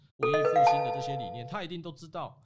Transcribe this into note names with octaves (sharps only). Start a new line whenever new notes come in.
A4
D#5
B4
F5
A5